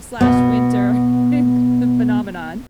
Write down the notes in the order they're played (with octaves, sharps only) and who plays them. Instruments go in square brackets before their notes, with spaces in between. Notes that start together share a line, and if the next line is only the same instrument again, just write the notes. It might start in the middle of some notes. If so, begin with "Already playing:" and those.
[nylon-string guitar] B2 B3